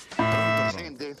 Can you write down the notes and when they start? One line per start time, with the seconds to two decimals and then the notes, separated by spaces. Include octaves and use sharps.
0.19 A2 E5